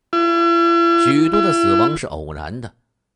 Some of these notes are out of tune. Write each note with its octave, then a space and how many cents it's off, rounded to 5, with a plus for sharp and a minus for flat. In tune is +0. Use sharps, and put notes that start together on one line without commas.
E4 +45
E4 +40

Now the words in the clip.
许多的死亡是偶然的，